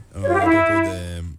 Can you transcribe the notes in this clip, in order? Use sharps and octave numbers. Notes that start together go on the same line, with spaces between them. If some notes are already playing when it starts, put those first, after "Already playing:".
C#5
F4
G4
F5
E4